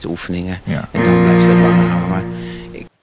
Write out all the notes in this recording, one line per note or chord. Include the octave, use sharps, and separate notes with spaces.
A#2 F3